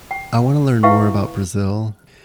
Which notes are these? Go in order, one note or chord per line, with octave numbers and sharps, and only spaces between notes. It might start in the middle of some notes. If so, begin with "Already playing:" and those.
G5
E4 B4 E5 F5 G5 C#6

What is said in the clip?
I want to learn more about Brazil,